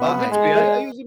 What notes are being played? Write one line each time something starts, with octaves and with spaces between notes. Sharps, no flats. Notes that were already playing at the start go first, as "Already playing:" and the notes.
Already playing: B3
G#3